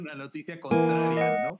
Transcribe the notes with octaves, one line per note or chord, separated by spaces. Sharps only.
E3 A#3 G#5
D#5 F#5